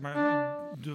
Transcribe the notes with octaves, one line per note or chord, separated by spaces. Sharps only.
D4